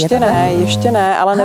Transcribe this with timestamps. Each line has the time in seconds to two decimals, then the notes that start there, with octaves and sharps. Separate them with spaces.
0.13 E2
0.23 A3
0.34 C3
0.44 D#3
0.54 G#2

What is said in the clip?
Ještě ne, ještě ne, ale Aha.